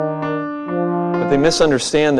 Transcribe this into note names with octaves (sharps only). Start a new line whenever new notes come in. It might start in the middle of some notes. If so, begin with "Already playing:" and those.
Already playing: D#3 D4
D4
F3 D4
F4